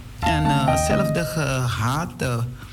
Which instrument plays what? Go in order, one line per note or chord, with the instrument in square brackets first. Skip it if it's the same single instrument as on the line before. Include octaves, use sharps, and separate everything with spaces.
[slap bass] D#2 [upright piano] F5 A5
[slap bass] D3 A3 C4 [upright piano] F5 A5
[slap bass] D#2 [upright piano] D#5 G5
[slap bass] D3 A3 C4 [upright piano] D#5